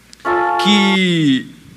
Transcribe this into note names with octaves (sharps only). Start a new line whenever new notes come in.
C#4 F4 A4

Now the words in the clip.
que,